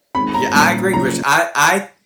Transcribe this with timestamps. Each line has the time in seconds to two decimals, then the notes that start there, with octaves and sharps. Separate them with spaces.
0.15 D#3 G#3 C4 B5
0.34 A#5
0.54 A#2 G3 A#3 C#4
0.93 C#3 F#3 A#3 C#4 F4 A#5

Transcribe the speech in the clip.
Yeah, I agree, Rich. I I